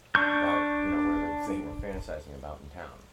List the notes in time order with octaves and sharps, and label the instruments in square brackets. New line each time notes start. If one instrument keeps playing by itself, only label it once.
[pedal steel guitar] D4 C#6 G6